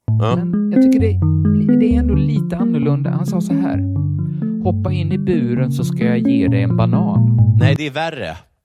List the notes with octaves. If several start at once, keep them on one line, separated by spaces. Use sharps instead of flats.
A2
F3
G#3
C4
F#2
D#3
G#3
B3
D2
D3
F3
A#3
C#3
F3
G#3
C#4
G2
D3
F3
A3
G2
D3
G3
A#3
C#3
F3
A3
C#4
A#2
F3
G#3
A#2
G#2
D#3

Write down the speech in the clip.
Ja. Men jag tycker det, det är ändå lite annorlunda. Han sa så här. Hoppa in i buren så ska jag ge dig en banan. Nej, det är värre.